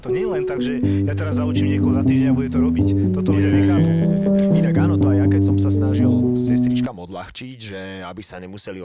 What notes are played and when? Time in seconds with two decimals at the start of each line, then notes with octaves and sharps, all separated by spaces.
0.08 F#4
0.33 F#4
0.58 B3
0.83 G2
1.07 G2
1.31 B3
1.55 G2
1.80 E2
2.05 C3
2.30 E2
2.54 E2
2.78 G2
3.03 F#3
3.28 G2
3.52 G2
3.78 E3
4.02 G3
4.26 G3
4.50 E3
4.76 G2
5.00 G2
5.25 G2
5.49 G2
5.74 A3
5.98 B2
6.23 F#4
6.47 B2